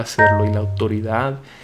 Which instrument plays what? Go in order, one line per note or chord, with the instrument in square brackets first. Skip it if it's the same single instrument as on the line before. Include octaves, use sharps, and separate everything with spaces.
[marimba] G2 D#5 A#5 G6 A#6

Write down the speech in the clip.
hacerlo y la autoridad